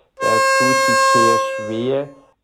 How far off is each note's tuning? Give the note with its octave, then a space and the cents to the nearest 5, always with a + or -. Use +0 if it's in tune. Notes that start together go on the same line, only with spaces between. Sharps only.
C5 +40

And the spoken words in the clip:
der tut sich sehr schwer,